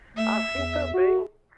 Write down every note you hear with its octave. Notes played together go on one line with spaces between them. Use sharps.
A3 E5
E2
F#4